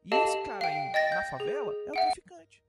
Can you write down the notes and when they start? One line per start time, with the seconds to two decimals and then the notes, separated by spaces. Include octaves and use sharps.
0.12 G4 A4 D#5 F5 A5
0.61 F5 G5
0.94 D#5 G5 A6 A#6
1.12 G6
1.40 G#4
1.94 E5 F#5 D7